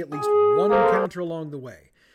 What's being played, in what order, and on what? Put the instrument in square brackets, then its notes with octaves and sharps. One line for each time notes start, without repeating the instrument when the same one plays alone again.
[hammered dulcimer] G#4
[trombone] A#3 [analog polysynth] A4 C5